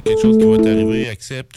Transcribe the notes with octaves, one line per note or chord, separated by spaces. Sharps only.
A4
A3
A4
E4
A4